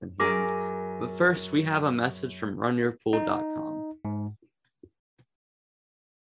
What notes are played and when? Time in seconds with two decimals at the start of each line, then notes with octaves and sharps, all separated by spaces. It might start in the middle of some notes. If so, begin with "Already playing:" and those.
0.19 F#2 G#4 A#4 D6
3.13 D#4
4.05 G#2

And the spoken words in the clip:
in hand. But first, we have a message from runyourpool.com.